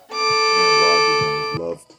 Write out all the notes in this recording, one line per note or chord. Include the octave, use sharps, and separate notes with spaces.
A4 D6